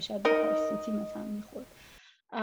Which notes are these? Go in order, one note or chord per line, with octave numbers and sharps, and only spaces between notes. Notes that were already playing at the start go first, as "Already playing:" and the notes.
D#4 A#4 D#5